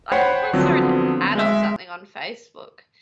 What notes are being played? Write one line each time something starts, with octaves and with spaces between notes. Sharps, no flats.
C5 C#5 F#5 G5 B5
D3 F3 F#3 B3 C4
G#3 E5